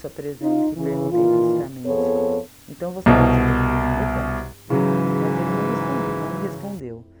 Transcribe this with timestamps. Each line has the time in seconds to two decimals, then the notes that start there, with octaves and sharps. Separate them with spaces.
0.42 D#4 F4
0.77 C#3 E3
1.11 A#2 D#3 E3 F4
1.85 F2 F3 B3 G#4 A4 C#5
3.06 C2 B2
4.70 G#2 C#3 E3 F#3